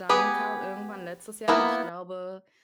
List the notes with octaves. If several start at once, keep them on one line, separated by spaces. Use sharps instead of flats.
B3 G4 G#4 B4
A#3 B3 E4 A#4